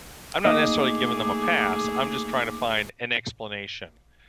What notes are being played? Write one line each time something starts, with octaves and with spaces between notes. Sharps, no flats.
A3 A#3 D#4 G#4 D#5 D6 D7